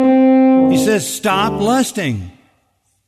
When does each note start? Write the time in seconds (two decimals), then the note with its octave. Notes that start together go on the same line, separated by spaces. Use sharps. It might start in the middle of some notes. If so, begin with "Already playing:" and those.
Already playing: C4
0.55 F#2 D#3 F#3
1.31 D2 D3 G3